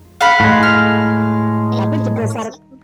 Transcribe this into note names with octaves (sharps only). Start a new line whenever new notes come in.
F5 F#5 B5
A2 G#3
F6